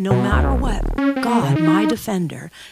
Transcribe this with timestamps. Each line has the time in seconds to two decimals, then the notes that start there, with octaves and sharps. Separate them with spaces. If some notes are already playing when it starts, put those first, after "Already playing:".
0.11 B2
0.32 D2
0.46 B1
0.63 D1
0.77 D#1
0.98 C#4
1.16 C4
1.28 A#3
1.42 C#3
1.56 D#4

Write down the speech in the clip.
no matter what, God, my defender,